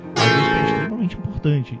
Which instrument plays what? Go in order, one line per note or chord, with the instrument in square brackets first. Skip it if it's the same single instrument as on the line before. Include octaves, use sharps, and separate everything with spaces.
[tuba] A1 [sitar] A3 A#3 F4 [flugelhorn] G#4